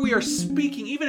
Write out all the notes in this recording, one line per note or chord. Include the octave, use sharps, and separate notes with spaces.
A3
B3
D4
F3
C#4